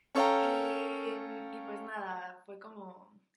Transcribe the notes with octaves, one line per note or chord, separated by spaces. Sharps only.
C#4 A4 C#5 F5 G5 A#5